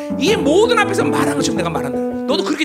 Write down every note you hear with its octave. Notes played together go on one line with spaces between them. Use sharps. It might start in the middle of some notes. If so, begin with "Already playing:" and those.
Already playing: D4
F#2
E2 A4
E3
B3
A2
D3 A4
D3
E3
E2
B3
B3
B3
G3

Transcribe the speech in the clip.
이 모든 앞에서 말하는 것처럼 내가 말한다. 너도 그렇게